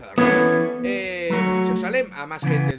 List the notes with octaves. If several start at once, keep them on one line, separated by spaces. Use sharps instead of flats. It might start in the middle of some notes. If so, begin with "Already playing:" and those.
E3 B3 C#4 E4 A4 C#5
F#3 A3 F#4 C#5
C#3 E3 B3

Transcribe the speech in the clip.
a dar cuenta. Em, si os salen a más gente